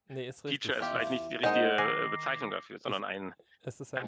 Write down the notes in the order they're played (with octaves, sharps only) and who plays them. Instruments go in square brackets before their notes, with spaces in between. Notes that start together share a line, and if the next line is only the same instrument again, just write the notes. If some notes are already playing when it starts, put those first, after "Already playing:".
[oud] E2 E5 F5 [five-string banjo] F4 G4
[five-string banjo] G#3 D#5 [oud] A#3 C4 D#4 [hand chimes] F#5 G6
[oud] D#3 [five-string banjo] G#5 [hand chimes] D6 A#6 C7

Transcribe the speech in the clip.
Nee, ist richtig. Feature ist vielleicht nicht die richtige äh, Bezeichnung dafür, sondern ein, es ist ein, ein